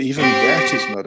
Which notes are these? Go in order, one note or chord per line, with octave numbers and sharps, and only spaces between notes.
C4 G4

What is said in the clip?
even that is not